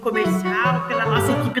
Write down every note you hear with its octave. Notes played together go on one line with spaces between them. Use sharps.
F#4
F#3 E4
F#4
E3 C#5
C#5
D3 A4
G2 G4
A2 C#4
B2 D4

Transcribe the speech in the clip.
comercial, pela nossa equipe